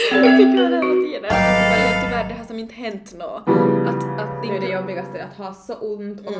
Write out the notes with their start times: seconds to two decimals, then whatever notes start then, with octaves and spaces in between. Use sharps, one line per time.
0.11 C4 A4 D5
0.23 C4 E5 G5
0.57 B4
0.82 F#4
1.30 G#1 F#3 G3 D#4 G4 A4 B4 F5
3.47 C#3 E3 F3 G3 B3